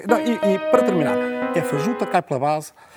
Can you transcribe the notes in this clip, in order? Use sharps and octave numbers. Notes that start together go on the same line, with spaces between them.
D#4
D#5
B3
B4
C4
G#4